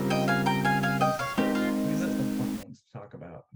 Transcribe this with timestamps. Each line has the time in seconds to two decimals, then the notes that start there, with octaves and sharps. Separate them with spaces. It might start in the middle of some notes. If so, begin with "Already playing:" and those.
Already playing: C#3 G3 C4 F4 A#4
0.10 D#5 G5
0.28 F5 G#5
0.46 G5 A#5
0.65 F5 G#5
0.83 F5 G#5
1.01 D#5 G5
1.19 C#5 F5
1.38 G#3 C4 D#4 G4 A#4
1.55 F4